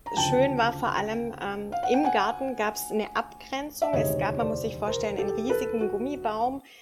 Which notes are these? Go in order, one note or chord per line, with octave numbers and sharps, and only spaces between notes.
A#5
D2 C#3 F3 G5 A5
F5
F#5
G5
F#5 G#5
E5
E1 D2 C3 D#3 G#3 C#5 D#5
C5 D5
A#4 C5
G4 A4
A4 B4
F#4